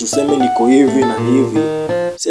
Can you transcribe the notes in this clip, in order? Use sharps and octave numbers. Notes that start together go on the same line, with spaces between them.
E5
G4
F#5
A3
A4
A#2
D#3
F3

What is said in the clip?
useme niko hivi na hivi. Si